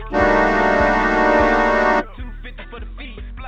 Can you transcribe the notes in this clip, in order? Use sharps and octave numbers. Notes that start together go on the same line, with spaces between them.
G3 A3 A#3 D4 D#4 F#4